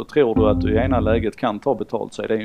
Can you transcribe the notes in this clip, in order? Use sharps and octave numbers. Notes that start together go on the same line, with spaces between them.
G1 F2 C4